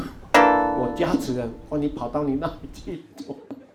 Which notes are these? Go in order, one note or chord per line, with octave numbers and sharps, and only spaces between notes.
E3 A#3 D4 A4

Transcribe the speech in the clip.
我加持了，我你跑到你那里去，